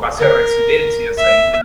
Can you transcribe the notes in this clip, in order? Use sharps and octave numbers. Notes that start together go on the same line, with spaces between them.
A#4
E5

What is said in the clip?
base a residencias ahí en el